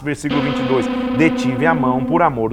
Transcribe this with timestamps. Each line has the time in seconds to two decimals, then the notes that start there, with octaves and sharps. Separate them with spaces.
0.31 B3 C4